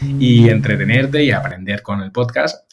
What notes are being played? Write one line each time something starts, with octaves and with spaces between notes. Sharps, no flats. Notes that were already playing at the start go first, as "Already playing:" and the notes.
C#3